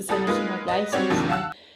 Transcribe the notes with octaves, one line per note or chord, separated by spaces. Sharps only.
C2 G3 A4 D#6 A6
G#3 A#3 D#4 F4 B4
B4 D#5
F#3 G3 C4 F#4 C#5 D5
D#2 G#2 C3 D#3 F3 D4
F5 F#5 A5 E6 F#6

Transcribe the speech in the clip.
ist ja nicht immer gleich, sondern so eine